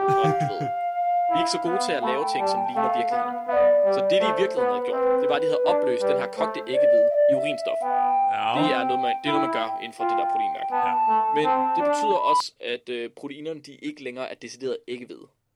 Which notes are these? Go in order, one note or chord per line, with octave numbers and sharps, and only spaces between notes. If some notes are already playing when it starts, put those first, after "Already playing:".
Already playing: G4
F5
E4
B3
A3 B5
G5
G3 A5
G5
A3 F5
B3
B3 D5 E5
G3
A3 C5
B3 B4
C4
D4
G3
A3 C5
D5
E5
D5
E5
E5
B3 G5
C4
E4
F4 G5
B3 A5
A3
C4 A5
D4
B5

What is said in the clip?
Og du ved, vi er ikke så gode til at lave ting, som ligner virkeligheden. Så det, de i virkeligheden havde gjort, det var, at de havde opløst den her kogte æggehvide i urinstof. Ja. Det er noget, man, det er noget, man gør inden for det der proteinværk. Ja. Men det betyder også, at øh, proteinerne de ikke længere er decideret æggehvide.